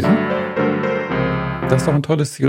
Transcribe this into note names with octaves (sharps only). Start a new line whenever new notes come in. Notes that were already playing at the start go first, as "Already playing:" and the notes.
G2 D3 F#3 A3 D5 E5
C5 D5
G2 D3 F#3 A3 A#4 C5
A#4 C5
C#2 C3 F3
C#2 C3 F3